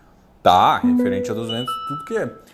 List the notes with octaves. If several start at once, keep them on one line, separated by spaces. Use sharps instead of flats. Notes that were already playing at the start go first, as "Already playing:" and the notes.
B3
B4
F#7
E6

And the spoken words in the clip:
Tá, referente a 200, tudo que é.